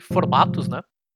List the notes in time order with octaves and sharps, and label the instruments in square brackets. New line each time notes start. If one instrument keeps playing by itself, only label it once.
[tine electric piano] A2 C3 F3 F#3 G#3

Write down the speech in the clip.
formatos, né?